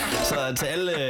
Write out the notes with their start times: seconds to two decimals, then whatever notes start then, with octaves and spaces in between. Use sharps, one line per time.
0.12 F#4
0.14 A3
0.17 B3
0.19 F4
0.22 D4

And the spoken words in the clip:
så til alle